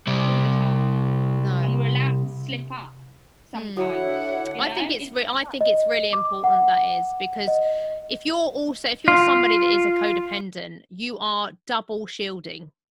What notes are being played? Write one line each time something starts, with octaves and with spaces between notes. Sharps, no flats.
C3 G3
D3 D4 E4 F#4 C#5 F#5
D#5
D6
F#5
D#5
F4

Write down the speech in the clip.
all the time. No. And we're allowed to slip up hmm. sometimes. Mm. I think it's, it's re- I think it's really important that is because if you're also if you're somebody that is a codependent, you are double shielding.